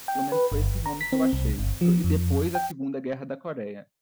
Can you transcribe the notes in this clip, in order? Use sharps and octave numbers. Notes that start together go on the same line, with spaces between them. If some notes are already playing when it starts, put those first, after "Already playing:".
G5
B4
G1
A#5
B6
C4
C2
G1
F3
F2
G5